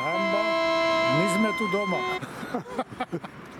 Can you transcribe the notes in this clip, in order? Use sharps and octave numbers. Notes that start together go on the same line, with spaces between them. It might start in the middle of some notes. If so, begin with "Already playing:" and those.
Already playing: C6
E4
F#4